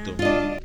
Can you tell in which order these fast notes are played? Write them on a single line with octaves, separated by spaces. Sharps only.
F4 D#5 D4